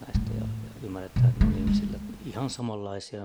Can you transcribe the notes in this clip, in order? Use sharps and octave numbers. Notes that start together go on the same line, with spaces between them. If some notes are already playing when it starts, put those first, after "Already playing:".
A2
B2
A3
G#3